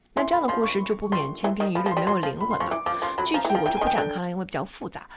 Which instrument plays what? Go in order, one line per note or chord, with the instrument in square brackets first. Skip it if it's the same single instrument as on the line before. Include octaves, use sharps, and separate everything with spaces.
[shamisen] E3 [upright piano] C6
[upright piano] B5
[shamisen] F3 [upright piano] C6
[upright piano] C#6
[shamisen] G3 [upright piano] C6
[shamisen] E3
D#3
[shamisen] F3 [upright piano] B5
[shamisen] F3
[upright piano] C6
[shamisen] G3
[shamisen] F#3 [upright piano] C6
[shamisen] F3
[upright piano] B5
C6
[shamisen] F3 [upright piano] C#6
[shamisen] E3 [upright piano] D6
[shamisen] F3 [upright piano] D6
[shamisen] F3 [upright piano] C6
[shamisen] F#3 [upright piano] B5
[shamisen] F3 [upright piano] A#5
[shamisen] E3
[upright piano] G5
[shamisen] F3
[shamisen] E3 [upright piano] G5
[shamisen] D#3 [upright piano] G#5
[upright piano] G5
[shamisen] D3